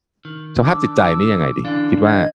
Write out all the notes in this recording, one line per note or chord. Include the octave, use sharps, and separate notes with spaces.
D#3
D4 D6 E6
D3 E3 D4 F5
D#5 G#6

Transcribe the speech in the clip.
สภาพจิตใจนี่ยังไงดี คิดว่า